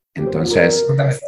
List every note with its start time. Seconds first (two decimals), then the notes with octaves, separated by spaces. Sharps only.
0.18 G4
0.26 C5
0.34 B3
0.42 F4
0.50 A#4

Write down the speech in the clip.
Entonces,